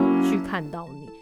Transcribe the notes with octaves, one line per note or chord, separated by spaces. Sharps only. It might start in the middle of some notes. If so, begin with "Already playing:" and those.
Already playing: F#3 A#3 C#4 E4